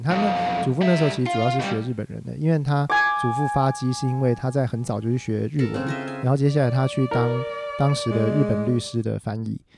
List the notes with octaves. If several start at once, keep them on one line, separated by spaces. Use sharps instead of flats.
B1 F2
G3 E5
F4
B2 G3
G#5 D6
A4 A#4
C#3 C4
F4 D#5 E5
G#5
D5
A#4
G#3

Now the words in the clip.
他那祖父那时候其实主要是学日本人的，因为他祖父发迹是因为他在很早就去学日文，然后接下来他去当当时的日本律师的翻译，